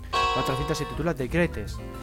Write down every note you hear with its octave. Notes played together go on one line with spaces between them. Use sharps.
C4 F#4 A#4 E5 G#5 B5